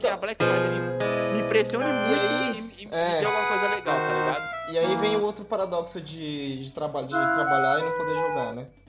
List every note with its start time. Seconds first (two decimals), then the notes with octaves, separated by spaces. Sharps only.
0.40 B2 F3 G#4 C5
1.00 G#3 E4 D5 D#5
1.81 C4 D4 G5
3.24 G#4 B4 F#5 D#6
3.87 D#3 D#4 F#4 C5
4.35 F5
4.52 E5
4.82 E3 A#3
7.12 E4 F5 C6 E6 F#6
7.45 F#5
7.79 B4
8.16 G#5